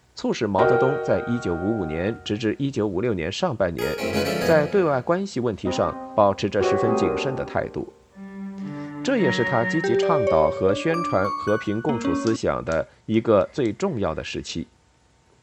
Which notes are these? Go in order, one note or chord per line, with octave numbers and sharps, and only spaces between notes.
F#4 A#4 D#5 G5
G#4 A#4
F#2 A2 C4 C#4
C#3 G#3 C#4 D#4 F4 B4
F3 C#4 D4 A4 E5
F2 A#2 F3 B3 D#5 G#5
C4 D#5
F#4 G4 B4 C#5 D#5
A3 C4 G4 G#4
D4 A#4
G3
D3
F#3 A#4
G4
D5
C#5
D4
D6
C#6
F#6
A#3
C#4